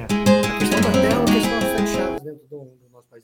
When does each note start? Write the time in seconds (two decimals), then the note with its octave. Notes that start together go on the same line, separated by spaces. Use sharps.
0.09 G#3 E4 G#4
0.26 G#3 G#4 C5
0.43 G#3 E4 G#4
0.60 G#3 D#4 F#4
0.71 C#4 E4
0.77 F#2
0.82 C#4 E4
0.94 C4
1.11 D#2
1.27 G#3 D#4 F#4
1.43 C4 E4 G#4
1.61 C4
1.78 G#3
1.94 C4